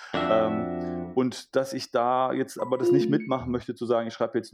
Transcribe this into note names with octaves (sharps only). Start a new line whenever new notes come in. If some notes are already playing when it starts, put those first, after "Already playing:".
F2 D4 F#4 E5
B5
F4
A3
C#7
D#2